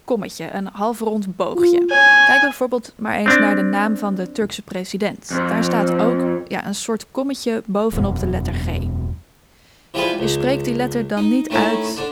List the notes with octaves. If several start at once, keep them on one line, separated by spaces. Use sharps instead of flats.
F4
C#5 G#5
C4 D4
F2
E1 F#2
E3 F3 G3 G#4 B4
C#2
D#4
D#3 A3 C#4 D#4 E4
D3 D4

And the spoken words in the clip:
kommetje, een halfrond boogje. Kijk bijvoorbeeld maar eens naar de naam van de Turkse president. Daar staat ook ja, een soort kommetje bovenop de letter G. Je spreekt die letter dan niet uit